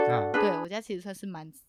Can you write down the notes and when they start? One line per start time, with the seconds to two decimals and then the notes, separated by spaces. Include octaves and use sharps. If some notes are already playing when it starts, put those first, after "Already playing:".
Already playing: D4 F#4 A4 D5
0.34 D4 G#4 B4